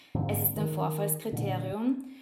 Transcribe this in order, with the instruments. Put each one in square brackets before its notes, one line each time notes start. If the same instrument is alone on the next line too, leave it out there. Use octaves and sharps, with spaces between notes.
[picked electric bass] G#2 D3 A#3 C4
D#3
A#2 D3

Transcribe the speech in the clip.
Es ist ein Vorfallskriterium